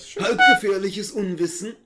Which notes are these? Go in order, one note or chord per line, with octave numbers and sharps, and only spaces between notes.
F#5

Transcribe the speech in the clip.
halbgefährliches Unwissen.